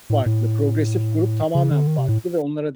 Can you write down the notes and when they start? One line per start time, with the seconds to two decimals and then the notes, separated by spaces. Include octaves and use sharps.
0.10 A2
0.26 A2
1.55 C#3
1.71 D3
1.87 D#3
1.98 C3
2.08 A2